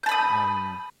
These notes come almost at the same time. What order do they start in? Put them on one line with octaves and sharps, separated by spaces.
G6 A5 B5 D#6